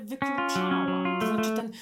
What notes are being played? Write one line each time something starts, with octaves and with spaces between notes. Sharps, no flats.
C#4
F4
F#3
C#4
F#3
F4
A3
A3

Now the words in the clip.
wykluczała. To znaczy ten